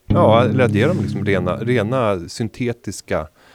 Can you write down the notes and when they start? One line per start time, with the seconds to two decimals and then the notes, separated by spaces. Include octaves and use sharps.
0.10 G#2 C#3